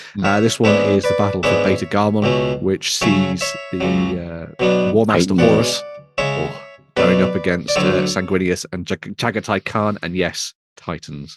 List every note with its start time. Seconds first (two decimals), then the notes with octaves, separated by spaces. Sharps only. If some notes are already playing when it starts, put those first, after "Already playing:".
0.25 C#5 E5
0.64 G#2 G#3 B3 D4 C#5 E5
1.04 B4 D5
1.43 G#2 G#3 B3 D4 C#5 E5
2.22 C#2 B2 A3 C#4
3.01 C#3 F#3 A3 C#4 C#5 E5
3.41 C#5 E5
3.81 C#2 C#3 F#3
4.60 B2 F#3 B3 D4
5.38 B2 G#3 C#4 D5 F#5
6.18 C#3 G#3 C#4 C#5 E5
6.97 B2 F#3 A3 B4 D5
7.68 D5
7.76 D2 D3 F#3 A3 A4 C#5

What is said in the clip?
Mm. Uh, this one is the battle for Beta Garmon, which sees the uh, War Master Horus oh, going up against uh, Sanguinius and Jag- Jaghatai Khan, and yes, Titans.